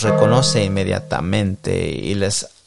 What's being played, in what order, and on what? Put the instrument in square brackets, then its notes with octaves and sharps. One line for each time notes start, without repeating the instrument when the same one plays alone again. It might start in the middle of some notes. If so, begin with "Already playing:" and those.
[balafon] D#3 G3 C5 C#6